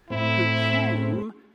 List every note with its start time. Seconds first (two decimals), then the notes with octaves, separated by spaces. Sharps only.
0.10 A2 C4 E4